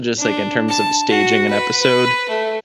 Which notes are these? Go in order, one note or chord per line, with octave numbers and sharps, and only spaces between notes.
D4
A5
F#4
B4
B4
A3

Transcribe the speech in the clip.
just like in terms of staging an episode,